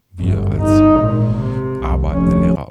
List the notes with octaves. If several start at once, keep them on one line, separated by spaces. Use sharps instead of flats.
G1 F#2
G1 D#4
G#1 A#2
C3
C2
F1 C#4